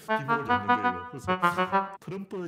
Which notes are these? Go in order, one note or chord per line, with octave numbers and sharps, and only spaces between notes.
A3
A#3
B3
B3
B3
F#3
F3
F#3
G3